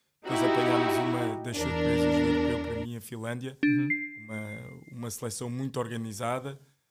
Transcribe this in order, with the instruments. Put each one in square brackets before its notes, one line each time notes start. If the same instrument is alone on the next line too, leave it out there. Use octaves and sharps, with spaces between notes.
[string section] D#4 E4 F#4 G4
E2 D4 A#4
[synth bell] D4
C7